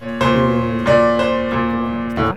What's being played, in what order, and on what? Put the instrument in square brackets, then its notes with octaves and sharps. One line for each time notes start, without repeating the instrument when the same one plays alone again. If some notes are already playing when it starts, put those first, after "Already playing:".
Already playing: [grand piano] A#2 C#5
A#2 C5
A#2 D5
C5
A#2
A2